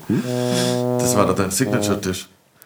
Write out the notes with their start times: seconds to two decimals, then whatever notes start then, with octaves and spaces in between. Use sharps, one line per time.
0.23 B2
1.65 G#2